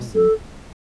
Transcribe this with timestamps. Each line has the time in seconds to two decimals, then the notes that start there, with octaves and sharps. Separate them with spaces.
0.15 A4